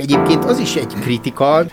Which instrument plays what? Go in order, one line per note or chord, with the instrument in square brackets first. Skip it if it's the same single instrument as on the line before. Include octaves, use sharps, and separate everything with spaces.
[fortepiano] F2 D3 G3 A#3 E4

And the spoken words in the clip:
Egyébként az is egy kritika.